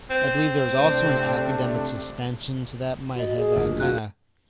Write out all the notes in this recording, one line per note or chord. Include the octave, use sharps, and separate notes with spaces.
C4
C3 A3 D4
F#4 D#5
G#4
F#1 D2 A#2
F#4 F5 F#6